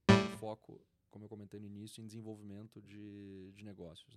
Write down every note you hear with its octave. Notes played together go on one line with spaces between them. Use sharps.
A2 G3